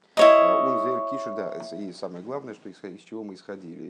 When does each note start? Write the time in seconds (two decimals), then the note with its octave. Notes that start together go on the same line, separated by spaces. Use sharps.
0.17 E4 C#5 D#5